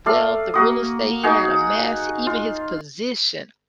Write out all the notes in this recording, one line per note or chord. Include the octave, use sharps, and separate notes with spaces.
A3 D5 F5
A#3 F#4 D#6
D#4 F#4 G#4 F#5
F4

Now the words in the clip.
wealth, the real estate he had amassed, even his position,